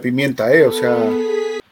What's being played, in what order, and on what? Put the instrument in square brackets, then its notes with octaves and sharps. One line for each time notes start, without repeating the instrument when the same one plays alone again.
[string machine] B3 [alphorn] A4
[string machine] G#4 B6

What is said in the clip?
pimienta, ¿eh? O sea,